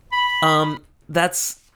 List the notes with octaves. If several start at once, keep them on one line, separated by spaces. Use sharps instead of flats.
B5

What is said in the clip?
um that's